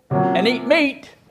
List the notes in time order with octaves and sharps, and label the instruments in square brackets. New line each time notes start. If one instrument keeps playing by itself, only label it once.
[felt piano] C3 F3 A#3 C#4 [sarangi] F#3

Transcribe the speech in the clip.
and eat meat.